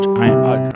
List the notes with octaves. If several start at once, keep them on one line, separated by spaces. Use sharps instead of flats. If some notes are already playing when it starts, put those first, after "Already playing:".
Already playing: G3
C3